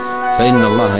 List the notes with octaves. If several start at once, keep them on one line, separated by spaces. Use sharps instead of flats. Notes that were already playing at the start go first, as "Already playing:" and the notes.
Already playing: B3 F#4
F#5
A3 E4 B4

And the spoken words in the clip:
فإن الله